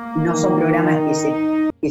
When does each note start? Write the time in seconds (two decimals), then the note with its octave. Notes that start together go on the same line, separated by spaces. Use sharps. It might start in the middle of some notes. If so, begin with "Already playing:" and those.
Already playing: A#3
0.25 D#3
0.83 D#4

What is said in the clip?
no son programas que se, que